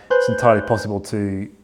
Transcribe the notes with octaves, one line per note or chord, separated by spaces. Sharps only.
B4 C5 G#5 C6 F#6 G6